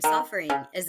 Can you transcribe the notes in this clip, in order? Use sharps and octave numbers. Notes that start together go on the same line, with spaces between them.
D#3
C#3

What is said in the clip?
suffering as